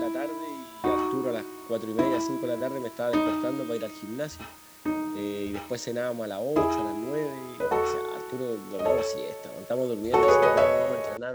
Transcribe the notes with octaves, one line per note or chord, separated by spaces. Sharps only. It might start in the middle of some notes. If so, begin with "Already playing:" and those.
Already playing: E4
D#4 F#4
E4
D#4
D#4
E4 G#4
B4
F#4 A4
D#5
A4 C#5
F#4 A4
C#5
G#4 B4
B4 D#5
C#5 E5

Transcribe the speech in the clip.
la tarde y Arturo a las cuatro y media, cinco de la tarde me estaba despertando para ir al gimnasio. Eh, y después cenábamos a las 8, a las 9 y decía, Arturo, dormamos siesta, estamos durmiendo. Decía, no, no, vamos a entrenar,